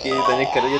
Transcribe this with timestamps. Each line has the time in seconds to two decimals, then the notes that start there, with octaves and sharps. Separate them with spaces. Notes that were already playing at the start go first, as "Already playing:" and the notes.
0.11 D#6
0.18 B5
0.25 C#6
0.32 G#5